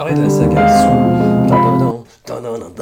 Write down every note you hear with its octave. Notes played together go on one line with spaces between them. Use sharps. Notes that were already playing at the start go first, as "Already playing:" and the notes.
D3
G3
D#2
G#3 F5
C4
B2
F3
G#3
C3
F3 B5
C4